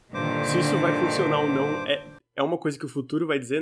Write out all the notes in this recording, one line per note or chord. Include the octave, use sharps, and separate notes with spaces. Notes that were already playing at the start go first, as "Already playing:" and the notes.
G2 A#2 D3 D#3 C5 D6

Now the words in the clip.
Se isso vai funcionar ou não é, é uma coisa que o futuro vai dizer,